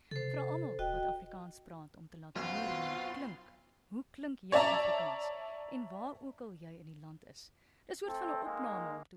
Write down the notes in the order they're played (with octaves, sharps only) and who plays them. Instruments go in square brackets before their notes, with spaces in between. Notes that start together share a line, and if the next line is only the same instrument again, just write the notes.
[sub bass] C3 [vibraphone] A4 C5
[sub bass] D#1 [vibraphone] F#4 D#5 G5
[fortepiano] B1 F#2 B2 [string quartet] B3 C6 [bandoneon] C4 F#4 [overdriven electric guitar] F4
[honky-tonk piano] C#5 D5 E5 A5 A#5
[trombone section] A3 C4 A4
D#3 G#3 A#3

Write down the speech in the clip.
vra almal wat Afrikaans praat om te laat hoor hoe hulle klink. Hoe klink jou Afrikaans en waar ook al jy in die land is? Dis 'n soort van 'n opname om te